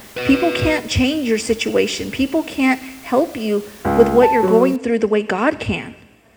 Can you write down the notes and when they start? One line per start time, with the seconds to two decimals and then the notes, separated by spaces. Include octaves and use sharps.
0.17 B4 D#5
3.85 C#2
4.22 A5
4.43 F#3